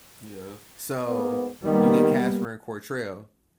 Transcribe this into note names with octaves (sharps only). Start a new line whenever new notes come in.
G#2 A#3 B3
D#3 G3 A#3 B3